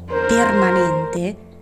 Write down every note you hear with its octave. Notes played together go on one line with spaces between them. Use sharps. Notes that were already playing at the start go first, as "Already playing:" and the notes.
A#4 C5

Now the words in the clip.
permanente,